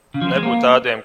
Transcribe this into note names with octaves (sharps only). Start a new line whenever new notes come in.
C#3
F3
C4
G#3
A#3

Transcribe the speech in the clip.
nebūt tādiem,